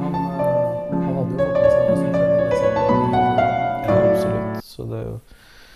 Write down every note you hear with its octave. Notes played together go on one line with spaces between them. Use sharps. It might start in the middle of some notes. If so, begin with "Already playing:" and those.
Already playing: C#3 F3
A5
D5
C#3 F3
C#5
D5
C#5
C#3 F3 C#5
D5
C#5
B4
C#5
A5
B2 F#3 B5
F#5
F5
A2 F#3 D5